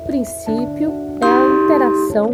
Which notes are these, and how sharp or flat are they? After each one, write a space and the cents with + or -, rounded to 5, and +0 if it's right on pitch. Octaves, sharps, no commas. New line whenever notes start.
D#4 +40 G4 +0 C6 +10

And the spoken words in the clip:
princípio, é a interação